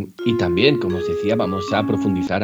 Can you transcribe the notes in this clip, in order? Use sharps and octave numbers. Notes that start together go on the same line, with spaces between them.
F4
G#4
D6
C#4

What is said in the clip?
y también, como os decía, vamos a profundizar